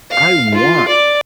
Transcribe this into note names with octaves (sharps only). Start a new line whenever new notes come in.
F5
F4
D5